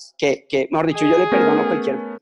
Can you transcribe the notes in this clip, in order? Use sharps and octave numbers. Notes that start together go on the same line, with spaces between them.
G#4 D#5
A3 B3 C#4 A#4 F6